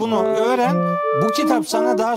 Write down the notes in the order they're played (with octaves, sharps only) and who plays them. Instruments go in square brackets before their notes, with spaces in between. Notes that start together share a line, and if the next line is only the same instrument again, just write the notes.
[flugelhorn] A3 [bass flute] G4
[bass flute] F3 [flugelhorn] D5
[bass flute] A4
D#4
[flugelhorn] D#4 [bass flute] F#4